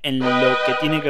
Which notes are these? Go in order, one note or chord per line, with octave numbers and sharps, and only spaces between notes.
B4 D#5 G5